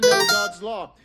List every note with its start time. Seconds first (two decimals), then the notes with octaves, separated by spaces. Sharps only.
0.03 B4
0.11 G4
0.20 A#5
0.29 F5